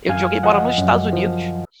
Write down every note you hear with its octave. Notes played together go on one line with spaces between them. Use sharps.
F#2 F5 G#5
F3 D#5 F#5
F#2
F3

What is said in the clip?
Eu joguei bola nos Estados Unidos,